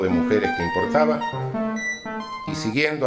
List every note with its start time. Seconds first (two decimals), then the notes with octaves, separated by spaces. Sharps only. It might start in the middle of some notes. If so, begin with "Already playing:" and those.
0.11 B3
0.44 G5
0.60 A#5
0.85 A#3
1.21 A#5
1.33 C3
1.54 A3
1.76 B6
2.05 A3
2.20 C6
2.47 D#3